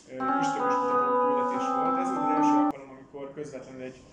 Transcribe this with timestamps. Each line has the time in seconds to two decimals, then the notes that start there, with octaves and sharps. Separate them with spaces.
0.20 C4
0.28 C#4
0.59 B3
0.91 B3
1.54 C4
1.85 C4
2.16 D4
2.37 D4